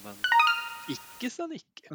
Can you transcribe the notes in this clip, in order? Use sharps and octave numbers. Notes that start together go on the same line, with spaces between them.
F#6
A#5
D#6
F6